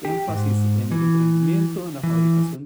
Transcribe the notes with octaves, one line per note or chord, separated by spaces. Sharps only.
G4
G#2
E3
E3